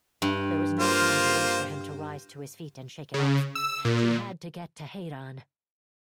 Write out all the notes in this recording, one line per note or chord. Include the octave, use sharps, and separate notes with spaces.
G2
A#3 F4 C5
C#3
E6
A#2